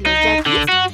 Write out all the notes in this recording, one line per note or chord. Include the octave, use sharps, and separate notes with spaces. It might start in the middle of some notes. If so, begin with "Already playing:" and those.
D#4
D3
F#4